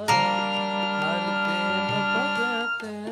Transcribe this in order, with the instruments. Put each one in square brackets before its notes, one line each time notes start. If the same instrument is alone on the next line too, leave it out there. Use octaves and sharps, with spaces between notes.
[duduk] G3 [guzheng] A#3 A#4 [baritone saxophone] D4 [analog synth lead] F6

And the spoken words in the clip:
ਹਰ ਪ੍ਰੇਮ ਭਗਤ